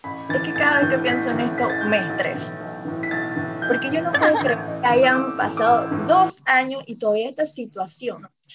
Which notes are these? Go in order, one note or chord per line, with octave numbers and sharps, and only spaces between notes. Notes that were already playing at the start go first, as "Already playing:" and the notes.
A1 B5
A2 E3 A6
A1 A6
G6
A2 E3
A1 B6
A2 E3
A1 B6
A6
A2 E3 G6
A6
B1
A2 E3
B1
A2 E3
B6
B1 A6
A2 E3
B1 G6
A2 E3
A1
A2 E3
A1
A2 E3
E6
A1 D6
A2 E3
D6
A1 E6
A2 E3